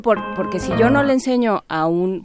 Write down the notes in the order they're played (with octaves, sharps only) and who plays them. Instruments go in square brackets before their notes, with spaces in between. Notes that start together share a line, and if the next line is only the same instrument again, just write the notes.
[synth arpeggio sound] G#3 [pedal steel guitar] C5
[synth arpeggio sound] G#1 C4
[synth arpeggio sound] A#2 A#3 [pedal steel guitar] A3 D#5
[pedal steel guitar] C#4 E6 F6